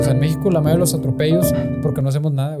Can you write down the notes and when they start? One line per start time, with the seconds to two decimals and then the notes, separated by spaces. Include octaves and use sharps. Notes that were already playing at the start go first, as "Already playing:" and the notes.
Already playing: D2 C3 D#3 D5
0.66 D2 C3 D#3
1.31 D#5
1.42 F#1 E2 B2 D5